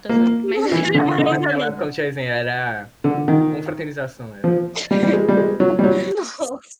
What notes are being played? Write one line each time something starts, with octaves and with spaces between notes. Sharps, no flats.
A#3
E3
D3
D3
D3
D#3
F3
G3
G3
G#3
G3
G#3
F#3
G3
F#3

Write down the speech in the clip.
Tô zoando. Mas eles chamaram os amigos. não tinha resenha, era confraternização, era. Nossa,